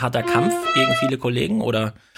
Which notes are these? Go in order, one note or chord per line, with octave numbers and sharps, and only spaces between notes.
F4
E5